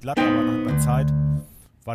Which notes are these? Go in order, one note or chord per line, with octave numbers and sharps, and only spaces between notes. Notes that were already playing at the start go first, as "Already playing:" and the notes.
B3 C4 D#4 G5
D2